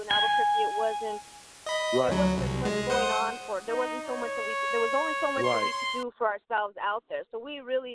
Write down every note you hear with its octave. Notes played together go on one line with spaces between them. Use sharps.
G#5
D#5 B5
D2 F#3
C2
G#3
C5 F#5 D#6
D#4
C#5
C6